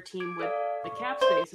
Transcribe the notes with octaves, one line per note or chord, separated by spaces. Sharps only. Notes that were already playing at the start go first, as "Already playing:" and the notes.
D6 G#6 D7
A4 D5 F5
C#6
D5
C5 E5